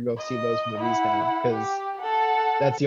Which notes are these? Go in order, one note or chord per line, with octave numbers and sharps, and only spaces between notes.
D#5
E4 F#5
G4
A4 F#5